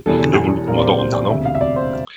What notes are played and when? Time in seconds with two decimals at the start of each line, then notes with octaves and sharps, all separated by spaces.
0.06 E1 E2 E3 G3 A4
0.68 A#1 A#2 G3 C4 A#4
0.78 D5
0.84 C5
0.98 C5
1.15 D5
1.30 E1 D2 C3 E5
1.45 F5
1.55 E5
1.61 D5
1.76 C5